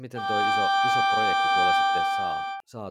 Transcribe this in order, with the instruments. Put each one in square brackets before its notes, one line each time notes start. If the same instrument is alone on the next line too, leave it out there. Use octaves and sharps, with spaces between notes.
[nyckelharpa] G5 D6